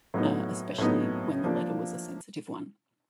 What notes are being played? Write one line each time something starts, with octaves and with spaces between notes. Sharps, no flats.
A2 F#3 B3 D#4
A2 F#3 B3 D#4
F3 A#3 D4